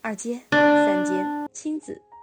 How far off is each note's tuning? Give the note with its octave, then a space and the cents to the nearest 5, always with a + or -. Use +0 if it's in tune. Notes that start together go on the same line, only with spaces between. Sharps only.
D4 +5